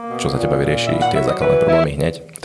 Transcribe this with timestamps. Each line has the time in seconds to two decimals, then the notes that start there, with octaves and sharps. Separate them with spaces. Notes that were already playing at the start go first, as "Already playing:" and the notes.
Already playing: A#3
0.08 B2
0.35 A#2
0.62 A#2
0.88 E4 E5
1.02 F#5
1.14 F#3 E5
1.27 D#5
1.41 E3 B4
1.67 E4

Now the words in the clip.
čo za teba vyrieši tie základné problémy hneď.